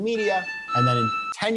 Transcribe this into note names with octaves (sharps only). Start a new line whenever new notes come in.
A5
E6